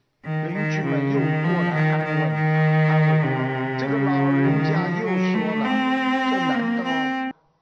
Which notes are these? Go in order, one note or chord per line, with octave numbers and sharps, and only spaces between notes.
D#3
D#3
C#3
D#3
F3
D#3
D#3
D#3
C3
C#3
D#3
F3
F#3
A3
C4
A#3
C4